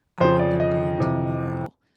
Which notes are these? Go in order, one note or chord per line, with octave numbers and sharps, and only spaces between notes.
F2 C#3 F3 C5
D5
D#5
F2 C3 E3